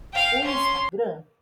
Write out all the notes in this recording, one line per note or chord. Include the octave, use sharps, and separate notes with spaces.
F5 G5
C#4 C6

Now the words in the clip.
o Instagram,